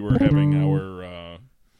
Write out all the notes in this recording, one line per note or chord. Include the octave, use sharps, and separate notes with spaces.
C3
A#3
C#4
D#3
D3